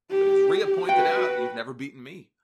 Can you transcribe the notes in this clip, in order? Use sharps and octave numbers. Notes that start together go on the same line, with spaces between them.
G4
F#4 B4 G5